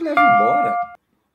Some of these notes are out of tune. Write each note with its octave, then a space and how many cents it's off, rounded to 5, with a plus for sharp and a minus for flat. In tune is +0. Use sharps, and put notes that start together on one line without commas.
F5 +15 D6 +0